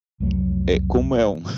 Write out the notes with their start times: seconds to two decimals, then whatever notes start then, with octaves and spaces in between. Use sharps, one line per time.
0.20 C2 F2 F#3 A3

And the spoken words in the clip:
é como é um,